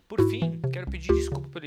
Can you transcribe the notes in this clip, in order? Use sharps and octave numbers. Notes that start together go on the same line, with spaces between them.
G#2 E4 F#4
E3
C3
C2
D2 F4 G4
C#3